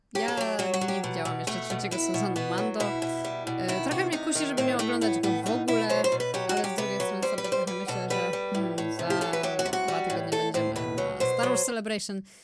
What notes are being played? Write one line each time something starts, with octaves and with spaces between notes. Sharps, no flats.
F#3 G4
A4
F#3 G4
F#3 F#4
F#4
F#3
G4
B2
B2
B2 A3
B2
B2 E4
B2
B2 B3
F#3
B2 E4
B2
G3
B2
D#3 E4
C3 F#4
C3 D#4
D#3
A2 C4
A2 A3
A2 B3
A2 B3
B2 D#4
B2 E4
F#3 C5
C5
B2
B4
F#3 G4
F#4
F#3
G4
C3 B4
F#3
G3 C5
B4
G3
C5
G3 B4
B2 A4
G3 B4
G3
A2
A2
C3
G4
F#3 A4
B4
F#3 G4
F#4
C3
F#4
G3
A2
A2 A4
A2 C5
B2 B4
F#3
B2 C5
F#3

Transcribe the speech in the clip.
ja nie widziałam jeszcze trzeciego sezonu Mando. E, trochę mnie kusi, żeby nie oglądać go w ogóle ale z drugiej strony sobie trochę myślę, że hmm, za dwa tygodnie będziemy na Star Wars Celebration